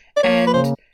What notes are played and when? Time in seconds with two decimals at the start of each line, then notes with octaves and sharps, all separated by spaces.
0.17 D5
0.23 A#3 C#5
0.47 B4
0.53 C#3 C5